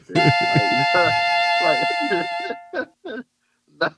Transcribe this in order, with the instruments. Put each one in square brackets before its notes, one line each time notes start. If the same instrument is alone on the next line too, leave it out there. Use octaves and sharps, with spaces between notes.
[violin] F5 A5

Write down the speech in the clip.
this. like, like no,